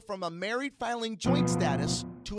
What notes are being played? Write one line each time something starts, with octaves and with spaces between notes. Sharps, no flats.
D1 B2 F3 B3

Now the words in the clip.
from a married filing joint status to